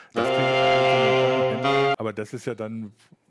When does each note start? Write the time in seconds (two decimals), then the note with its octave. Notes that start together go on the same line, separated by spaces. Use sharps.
0.16 A#2
0.25 C3 F5
1.64 C#3 F5